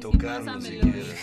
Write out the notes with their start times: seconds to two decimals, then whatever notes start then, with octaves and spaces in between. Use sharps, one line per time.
0.14 C#4
0.83 B3